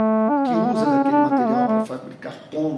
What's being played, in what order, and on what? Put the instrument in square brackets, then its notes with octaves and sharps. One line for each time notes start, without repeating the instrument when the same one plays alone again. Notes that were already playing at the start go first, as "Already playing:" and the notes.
Already playing: [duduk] A3
D4
C#4
B3
A3
B3
A3
D4
C#4
C#4
D4
C#4
B3
A3
B3
A3